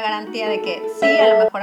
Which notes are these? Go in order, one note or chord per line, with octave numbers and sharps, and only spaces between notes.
D#4
F#4
A4
E4
A4
A4 E5
A4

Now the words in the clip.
garantía de que sí, a lo mejor